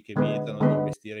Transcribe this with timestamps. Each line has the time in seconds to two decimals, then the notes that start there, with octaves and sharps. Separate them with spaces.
0.16 D3 G#3 B3
0.61 D3 G#3 B3